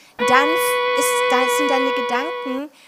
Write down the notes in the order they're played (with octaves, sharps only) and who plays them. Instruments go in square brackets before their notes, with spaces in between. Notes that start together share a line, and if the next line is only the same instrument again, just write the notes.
[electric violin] B4 C#6